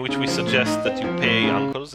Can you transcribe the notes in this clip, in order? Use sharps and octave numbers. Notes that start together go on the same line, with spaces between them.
C#3
F3
A2
D#4
C4
F3
A2
C#3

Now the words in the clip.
which we suggest that you pay uncles